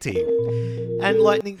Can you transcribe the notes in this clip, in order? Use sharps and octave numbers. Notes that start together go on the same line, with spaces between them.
C4 A#4
A#2
F3
A#4
F4
C4 A4